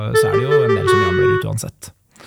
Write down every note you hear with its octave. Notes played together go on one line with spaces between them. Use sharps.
A4
G4
A4
G4
F#4